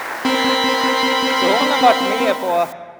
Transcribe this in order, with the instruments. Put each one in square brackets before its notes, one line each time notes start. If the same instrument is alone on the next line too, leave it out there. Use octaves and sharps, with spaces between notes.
[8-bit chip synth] C4 [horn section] A#4 B5 C6